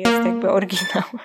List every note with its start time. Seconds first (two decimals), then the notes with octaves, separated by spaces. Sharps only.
0.05 A#3
0.76 A6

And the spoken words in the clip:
jest jakby oryginał.